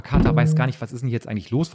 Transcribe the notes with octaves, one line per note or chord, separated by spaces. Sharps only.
F3
C4
D#3